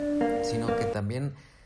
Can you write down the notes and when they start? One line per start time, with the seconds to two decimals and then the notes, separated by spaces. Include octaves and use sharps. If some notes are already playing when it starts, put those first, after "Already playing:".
Already playing: D4
0.21 A#3
0.68 A#3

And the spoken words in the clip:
sino que también